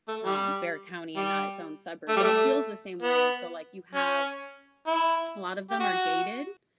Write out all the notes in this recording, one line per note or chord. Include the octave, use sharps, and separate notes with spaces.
A3
G3
G3
A3
G3
A3
B3
C#4
E4
G4
F#4